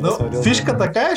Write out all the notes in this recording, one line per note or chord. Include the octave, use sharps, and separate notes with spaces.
G#2 C#3
G#2 C#3
A#2